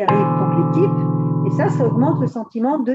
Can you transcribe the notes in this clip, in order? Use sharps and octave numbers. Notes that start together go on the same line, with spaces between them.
B2 D3 E3 C5 G#5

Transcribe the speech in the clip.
arrivent, donc l'équipe. Et ça, ça augmente le sentiment de